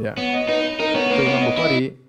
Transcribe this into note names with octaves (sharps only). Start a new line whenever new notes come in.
B3 C#5
D#5
D#4 B4
D#4 A#4
B3 C#5
A#3 B4
B3 C#5
D#5
E4 D#5